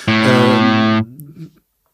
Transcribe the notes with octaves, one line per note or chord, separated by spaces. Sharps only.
A2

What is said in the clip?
ähm,